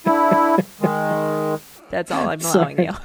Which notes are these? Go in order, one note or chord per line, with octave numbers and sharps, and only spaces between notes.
D3 E4
D#3 G#3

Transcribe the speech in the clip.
That's all I'm allowing Sorry.